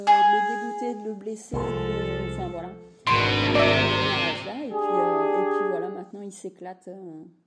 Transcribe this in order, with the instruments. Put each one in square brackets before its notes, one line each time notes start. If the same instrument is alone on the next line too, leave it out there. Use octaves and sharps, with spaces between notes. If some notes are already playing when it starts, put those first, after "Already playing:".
[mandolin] G#4
[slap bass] C2 G#3 [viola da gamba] F3 A4
[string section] G#1 D2 A#4 [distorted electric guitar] B2 [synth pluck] C6 D7
[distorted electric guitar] C3 [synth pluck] D5 E5
[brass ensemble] D4 G4 G#4